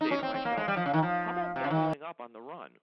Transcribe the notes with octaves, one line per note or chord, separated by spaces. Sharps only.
D#4
C#4
C4
C4
A#3
G#3
G3
F3
C#3
D#3
F3
C3
C#3
D#3